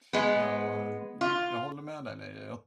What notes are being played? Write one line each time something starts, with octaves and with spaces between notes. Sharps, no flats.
G#3 B3
F4